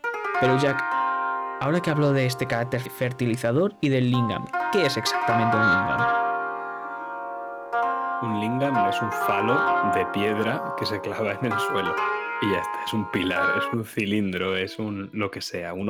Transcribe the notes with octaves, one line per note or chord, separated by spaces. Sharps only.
A#4
G#4
G4
F4
D#4
C4
C4
F4
D#4
G4
F4
D#4
F3 F4
C#4
A#3
A#3
C4
D#4
F3 F4
G#4
G3 G4
C4
C#4
D#4
F3 F4
G3 G4
A#4
G#3 G#4
C#4 C#5